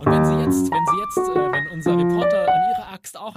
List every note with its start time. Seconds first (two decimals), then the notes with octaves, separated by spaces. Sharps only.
0.06 D#2
0.46 F#2
0.72 A#5
0.88 D6
1.17 F#4
1.36 F#4
1.53 A#6
1.86 F3
2.22 D5
2.48 F#5